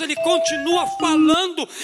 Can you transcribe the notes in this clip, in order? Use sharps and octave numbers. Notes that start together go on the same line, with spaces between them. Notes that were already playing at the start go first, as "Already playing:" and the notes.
E5
G#6
G5
D#4
D#4